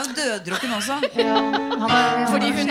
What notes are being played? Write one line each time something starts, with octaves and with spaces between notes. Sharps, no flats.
C#4 A4
D#3 A#3 B3 F5
G#3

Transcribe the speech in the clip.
jo døddrukken også. Ja, han er, han fordi er hun